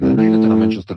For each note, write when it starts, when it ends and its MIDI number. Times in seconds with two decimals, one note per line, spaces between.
0.02 0.14 36
0.17 0.72 45